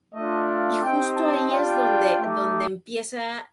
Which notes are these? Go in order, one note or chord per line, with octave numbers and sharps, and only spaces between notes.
A3 D4 F4 D#5
F5
C4 D#4 G4 G5
A5
G3 D4 F4 G5
A3 D#4 G4